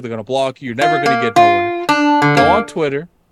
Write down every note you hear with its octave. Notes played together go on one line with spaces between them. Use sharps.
F4
A#3
F4
D4
D3
A#3